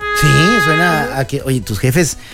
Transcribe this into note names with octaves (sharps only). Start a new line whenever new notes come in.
G#4